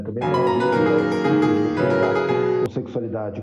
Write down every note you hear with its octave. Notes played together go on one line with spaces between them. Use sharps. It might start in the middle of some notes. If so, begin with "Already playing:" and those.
F#2 C#3 F#3 A#3 G#5
B5
A#5
B4
F#2 D#3 A#3 A#4
G#4
A#4
A#4
G#2 D#3 A#3 G#4
G#4
C#3 F#3 C#4 E4 B4
A#4
G#4
G#4
B2 F#3 B3 G#4